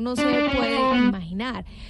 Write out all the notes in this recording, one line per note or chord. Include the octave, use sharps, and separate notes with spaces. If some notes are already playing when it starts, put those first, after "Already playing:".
D4
D4
C#4
C#4
C4
B3